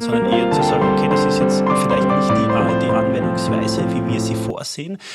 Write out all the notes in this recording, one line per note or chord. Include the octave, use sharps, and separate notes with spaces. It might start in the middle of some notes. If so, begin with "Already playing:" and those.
Already playing: A#3 A#4
A#3 A#4
G3 C4
F4 F5
D3 A5
G5
A4 A5
G3 C4 C5 C6
D3 C5 C6
G3 C4
C6
D3 D5 D6
C5 C6
G3 C4
D5 D6
A2 D5 D6
C5 C6
F3 C4
C5 C6
A2 C5 C6
F3 C4
A2
F3 C4
A2